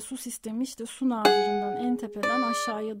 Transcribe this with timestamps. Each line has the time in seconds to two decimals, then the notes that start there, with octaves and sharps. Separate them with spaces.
1.25 G#4 F#5
2.23 D5